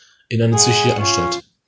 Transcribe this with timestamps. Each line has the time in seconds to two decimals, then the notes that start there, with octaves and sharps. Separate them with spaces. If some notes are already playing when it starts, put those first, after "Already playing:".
0.52 G#3 G#4 F#5
1.00 C#4 F4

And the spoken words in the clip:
in eine psychische Anstalt.